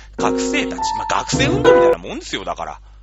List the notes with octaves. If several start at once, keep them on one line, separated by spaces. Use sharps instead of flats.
F#3 C4 A#4
A5 A#5
C#2 B2 D3
F4 G4 B4 D#5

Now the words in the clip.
学生たち。まあ、学生運動みたいなもんですよ、だから。